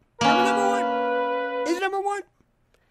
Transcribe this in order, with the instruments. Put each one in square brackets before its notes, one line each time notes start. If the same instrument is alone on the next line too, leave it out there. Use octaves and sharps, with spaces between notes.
[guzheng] A#3 C#4 [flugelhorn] B4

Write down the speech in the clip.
Number number one. Is number one.